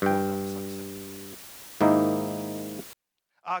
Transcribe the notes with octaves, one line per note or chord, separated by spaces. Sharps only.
G2 G5
G#2 D#3 A#3 D#4 E4